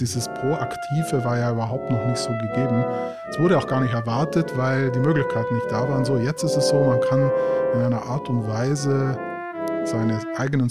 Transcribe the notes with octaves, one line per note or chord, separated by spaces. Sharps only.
D2 C3 D#3 F#3 A3 F5
A2 E3 G#3
D2 C#3 F#3 E5
A2 F#3 B3
C#2 B2 F#3 A3 D#5
D5
D#2 C#3 F3 A3 C#5
B4
F#2 C#3 F3 B4
D2 D3 F#3
F2 D3 G3 C5
D#2 C#3 E3 G3
D2 C#3 F3 B4
G4
G2 E3 A3 C4 F#4
F4
G2 E3 G#3 E4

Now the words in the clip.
Dieses Proaktive war ja überhaupt noch nicht so gegeben. Es wurde auch gar nicht erwartet, weil die Möglichkeiten nicht da waren. So, jetzt ist es so, man kann in einer Art und Weise seine eigenen